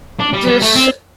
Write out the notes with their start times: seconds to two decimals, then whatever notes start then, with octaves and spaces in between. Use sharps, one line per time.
0.19 D4
0.33 G3
0.47 G3
0.62 A3
0.76 C4